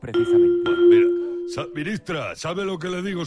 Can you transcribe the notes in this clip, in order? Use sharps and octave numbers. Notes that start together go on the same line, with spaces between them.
F4
F4